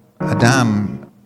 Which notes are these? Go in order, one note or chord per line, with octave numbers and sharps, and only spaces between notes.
D#3 F#3
C#3 F3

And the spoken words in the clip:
a dam,